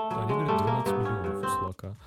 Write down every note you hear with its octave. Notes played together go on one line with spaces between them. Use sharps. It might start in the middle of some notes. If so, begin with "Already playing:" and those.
Already playing: A3
F#3
G#3
G3 A3
A#3
G2 B3
C#4
G2
C4